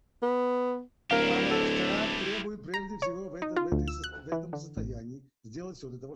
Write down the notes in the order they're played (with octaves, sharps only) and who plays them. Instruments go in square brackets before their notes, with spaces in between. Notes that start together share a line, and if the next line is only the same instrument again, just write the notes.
[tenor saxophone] B3
[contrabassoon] D1 [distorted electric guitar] E4 G4 [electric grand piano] A#4 F5
[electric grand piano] A4
[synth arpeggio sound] A#5
C#5
D#4
F4
D2
E6
F#6
E3
D3
A1